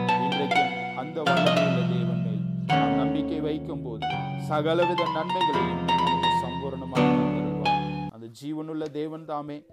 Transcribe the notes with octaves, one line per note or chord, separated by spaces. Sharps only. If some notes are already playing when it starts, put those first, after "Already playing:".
Already playing: B2 F#3 B3
A5
G5
F5
F#5
C2 C3 F3 F5
E5
D#5
E5
D#2 D#3 A3 C#4 F#5
F#5
F#2 C#3 G5
A5
C6
B5
A#5
A#5
E2 C3 F3 G#3 B5
A#5
B5
A#5
A#5
D2 D3 F#3 B3 D4
G#5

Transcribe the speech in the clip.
இன்றைக்கும் அந்த வல்லமையுள்ள தேவன் மேல் நாம் நம்பிக்கை வைக்கும் போது சகலவித நன்மைகளையும் நமக்கு சம்பூரணமாய் தந்தருள்வார். அந்த ஜீவனுள்ள தேவன் தாமே